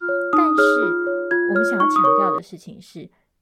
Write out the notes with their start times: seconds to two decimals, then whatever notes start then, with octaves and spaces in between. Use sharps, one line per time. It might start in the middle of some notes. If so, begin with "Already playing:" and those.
Already playing: F4 F6
0.09 C#5
0.33 D#4 D#6
0.58 G#4 C#5 F6
0.83 F4
1.07 C#5
1.31 F4 G#6
1.55 C#5 F6
1.80 D#4 C#6
1.96 D#6
2.04 A#4 C#5 C#6